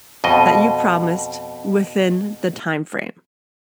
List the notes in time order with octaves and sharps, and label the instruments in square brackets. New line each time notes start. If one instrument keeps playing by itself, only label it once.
[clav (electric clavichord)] F2 B2 D#5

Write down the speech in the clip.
that you promised within the time frame.